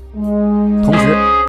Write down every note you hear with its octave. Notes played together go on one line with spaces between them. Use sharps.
G#3
C#4 G#4 C5